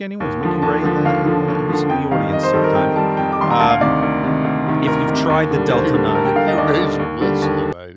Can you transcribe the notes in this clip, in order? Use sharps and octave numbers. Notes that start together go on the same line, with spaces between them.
D#2
D3 F3
D#2 A5
D3 F3
D#2 F5
D3 F3
D#2
D3 F3
F2 G5
D#3 G3 F5
F2 D#5
C5
D#3 G3 A4
A#4
F2 G5
D#3 G3 A5
F2 G5
D6
D#3 G3 C6
A#5
D2 A5
F5
C3 D#3 D5
D2
C3 D#3
D2
C3 D#3
D2 A#4
D#3
C3
D#2
D3 G3
D#2 C5
D3 G3
A4
D#2 A#4
G5
D3 G3 F5
D#5
D#2 D5
D3 G3
D#2
D3 G3
D#2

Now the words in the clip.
Anyone? Is Mickey Ray in the in the? He's in the audience sometimes. Um, if you've tried the Delta Mickey- 9, Mickey Ray's blitz tonight.